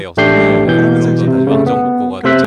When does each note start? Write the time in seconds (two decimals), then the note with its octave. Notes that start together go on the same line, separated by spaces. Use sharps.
0.17 A1 A3 D4 G4 G6 C7
0.67 B2 E3 G6
1.27 C3
1.47 C#3 A3
1.66 B3
2.24 C3 C5 E5 F#6 B6